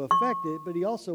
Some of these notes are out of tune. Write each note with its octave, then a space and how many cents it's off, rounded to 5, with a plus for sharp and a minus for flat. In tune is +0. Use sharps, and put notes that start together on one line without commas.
C#6 -30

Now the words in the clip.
affect it, but He also